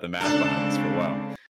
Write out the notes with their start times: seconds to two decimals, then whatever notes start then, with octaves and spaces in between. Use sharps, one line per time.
0.21 C#3 G#3 C4 D4 A4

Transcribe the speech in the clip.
the math behind this for a while.